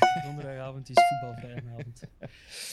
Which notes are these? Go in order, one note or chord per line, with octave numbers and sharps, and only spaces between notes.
F#5
F5